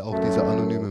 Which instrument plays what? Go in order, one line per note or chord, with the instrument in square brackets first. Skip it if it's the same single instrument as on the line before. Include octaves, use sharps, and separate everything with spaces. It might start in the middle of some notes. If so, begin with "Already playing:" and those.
[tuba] F#2 [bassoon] A3